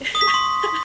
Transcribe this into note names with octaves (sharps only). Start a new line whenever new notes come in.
D#6
B6
C#6
C6